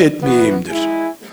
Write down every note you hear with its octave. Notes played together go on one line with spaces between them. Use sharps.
E3 B3 F#4
G#3 E4 G#5